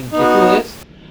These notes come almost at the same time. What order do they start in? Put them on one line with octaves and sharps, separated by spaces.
D#4 B3 F#4